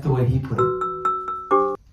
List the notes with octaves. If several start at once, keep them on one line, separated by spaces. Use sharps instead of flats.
F#4 B4 E6
E6
E6
E6
D4 G4 C5 D6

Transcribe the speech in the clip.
the way he put it.